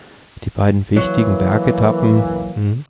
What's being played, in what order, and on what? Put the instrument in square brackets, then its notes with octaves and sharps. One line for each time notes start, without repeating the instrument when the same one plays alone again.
[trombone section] E3 A#3 [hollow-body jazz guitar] F#3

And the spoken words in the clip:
die beiden wichtigen Bergetappen mhm.